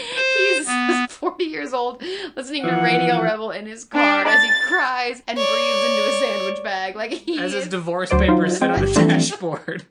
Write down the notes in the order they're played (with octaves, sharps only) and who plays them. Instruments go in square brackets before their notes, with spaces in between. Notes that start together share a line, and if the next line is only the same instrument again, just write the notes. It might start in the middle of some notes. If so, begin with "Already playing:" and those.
[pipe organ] C5
B3
[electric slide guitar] E3 F3 [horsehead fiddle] F#5
[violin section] D4
A6
[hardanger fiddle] C#5 D5
[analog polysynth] D2 F#3 C5 D5 D7
F#3 D#4 F4 C5
G#3 C4 G5
G1 G4
E3 F3 G3 A3 C4 D4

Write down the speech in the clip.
He's 40 years old, listening to Radio Rebel in his car as he cries and breathes into a sandwich bag. Like he As his divorce papers sit on the dashboard.